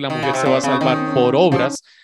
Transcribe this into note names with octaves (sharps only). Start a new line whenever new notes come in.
D#3
C#3
C3
A#2 C4
C#4
C#3 C4
C#4
D#3 C4
C#4
C4
C#4
C4
F3 C#4